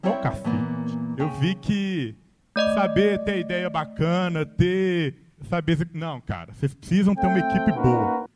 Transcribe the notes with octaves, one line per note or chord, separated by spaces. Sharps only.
G3 C4 E4 A#4 C#5 E5
A#2 E3 A#3 B3
C#3 G5
A3 D5 D#5 D6
A3 C4 G5
A#3 C#4 D#4 F#4 A#4 B4